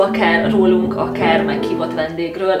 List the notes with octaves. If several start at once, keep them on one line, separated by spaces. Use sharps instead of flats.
A2 A3 G4
D2 D3 A3
E2 B2 B3 G4
D2 D3 G3 E4 A4
B2 B3 E4 A4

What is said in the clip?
akár rólunk, akár meghívott vendégről,